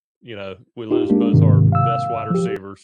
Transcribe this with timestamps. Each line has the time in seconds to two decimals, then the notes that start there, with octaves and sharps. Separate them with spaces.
0.91 D#4 F4 G4
1.10 G#3 A#3 D4
1.33 G#2 C3 D#3
1.72 F5 E6
2.30 F3 G4